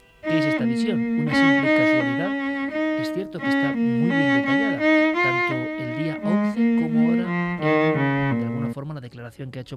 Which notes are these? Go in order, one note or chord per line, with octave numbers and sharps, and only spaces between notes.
D#4
A#3
C#4
D#4
C#4
D#4
C#4
A#3
C#4
C#4
D#4
F4
D#4
G#3
A#3
A#3
F3
D#3
C#3
A#2